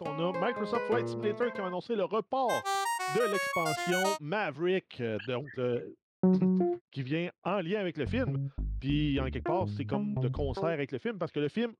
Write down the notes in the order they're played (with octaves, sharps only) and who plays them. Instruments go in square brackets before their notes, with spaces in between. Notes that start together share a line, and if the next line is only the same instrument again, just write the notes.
[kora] C#4
C5
G#3
B4
A#2
A3
C5
C5
[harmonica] C5
G4
A#5
F#4
D#5
C#5
C#6
F5
F4
F#5
D#4
[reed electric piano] F#3
F#3
F4
[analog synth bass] F#1
C#3
G#1
A1
D2
F4
G#2
G#3
C3
E1
G3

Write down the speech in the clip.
On a Microsoft Flight Simulator qui a annoncé le report de l'expansion Maverick, euh, donc euh, qui vient en lien avec le film. Puis en quelque part, c'est comme de concert avec le film parce que le film,